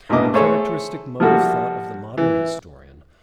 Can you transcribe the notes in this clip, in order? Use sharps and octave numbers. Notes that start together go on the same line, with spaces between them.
A1 G2 B2 A#3 D#5 D6
A3 G#4 A4 C5 C#5
F3 G3 A#3 E4 F#4 A4
E3